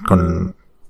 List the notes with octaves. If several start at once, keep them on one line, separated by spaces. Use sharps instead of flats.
F#3